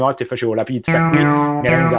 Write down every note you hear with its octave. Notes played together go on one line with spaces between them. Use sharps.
E3
D3
E3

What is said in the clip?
volte che facevo la pizza qui, mi era venuta